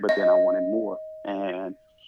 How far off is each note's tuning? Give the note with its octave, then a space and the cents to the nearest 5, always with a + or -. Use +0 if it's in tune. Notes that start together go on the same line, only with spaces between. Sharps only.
D#5 +15